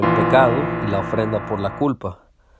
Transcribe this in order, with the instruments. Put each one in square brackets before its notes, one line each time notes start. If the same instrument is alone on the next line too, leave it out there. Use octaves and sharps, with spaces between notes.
[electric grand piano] A#1 E3 F4 C6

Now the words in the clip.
el pecado y la ofrenda por la culpa.